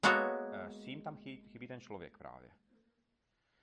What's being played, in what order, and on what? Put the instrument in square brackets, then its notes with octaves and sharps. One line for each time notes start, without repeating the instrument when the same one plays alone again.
[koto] G#3 A#3 B3 F#4 A4 C#5